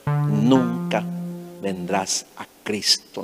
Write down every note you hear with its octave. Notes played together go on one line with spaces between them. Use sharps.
D3
F3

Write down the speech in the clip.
nunca vendrás a Cristo.